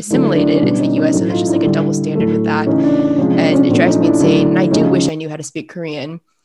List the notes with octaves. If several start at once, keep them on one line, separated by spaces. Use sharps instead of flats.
D3 F#3 A3 D4 E4
D4 E4
C#4
B2 G3 D4
C#4 D#4
C#4 D#4
A2 F#3 A3
D#4 F4
D4 E4
D3 G3
A2 F#3 A3
C#3 E3 A3 C#4 D#4
D4
C3 F3 G#3 C#4
D4
C#4
A#2 F3 A3 D4
C#4 D#4
D4 E4
D3 F#3 A3 D4 E4
C#3 F3 G#3 C#4 D#4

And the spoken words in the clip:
assimilated into the US so there's just like a double standard with that and mm-hmm. it drives me insane and I do wish I knew how to speak Korean